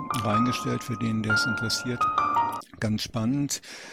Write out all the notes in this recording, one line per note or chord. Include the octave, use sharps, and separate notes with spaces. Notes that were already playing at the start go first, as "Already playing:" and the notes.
Already playing: C6
D6
D#6
F6
D#6
D6
A#5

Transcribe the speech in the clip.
reingestellt für den, der es interessiert. Ganz spannend.